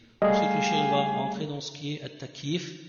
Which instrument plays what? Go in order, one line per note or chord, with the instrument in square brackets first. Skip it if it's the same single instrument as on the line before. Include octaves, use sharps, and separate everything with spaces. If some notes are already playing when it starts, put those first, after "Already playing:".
[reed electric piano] G3 A3 G#4 [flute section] G4 F5 G#5 [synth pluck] D#5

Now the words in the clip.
Ensuite, le chien va rentrer dans ce qui est at-takif,